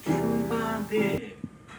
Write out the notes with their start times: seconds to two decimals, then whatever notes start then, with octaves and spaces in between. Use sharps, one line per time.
0.06 E2 C3 E3 G3
0.96 C3 E3 G3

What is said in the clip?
現場で